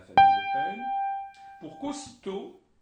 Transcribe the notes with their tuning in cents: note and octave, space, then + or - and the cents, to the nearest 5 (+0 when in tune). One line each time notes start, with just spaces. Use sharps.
G5 +5